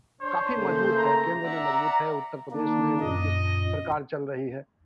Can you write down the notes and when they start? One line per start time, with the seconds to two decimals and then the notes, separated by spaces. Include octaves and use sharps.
0.21 D4 C5 C#5
0.54 C#3 A3 A#3
0.98 A#5
1.44 D5 E5 F#5
2.51 D#3 A#3 D4 D#4
3.00 F#2 A#2 D#5